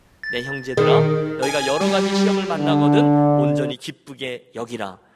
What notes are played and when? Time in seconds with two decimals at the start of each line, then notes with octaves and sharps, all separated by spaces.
0.23 A6
0.77 D#3 G#4
1.42 G#5
1.81 G3
2.56 D3